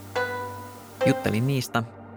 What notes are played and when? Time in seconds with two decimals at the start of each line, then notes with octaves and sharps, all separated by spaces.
0.16 B3 B4
1.01 C4 C5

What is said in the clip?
Juttelin niistä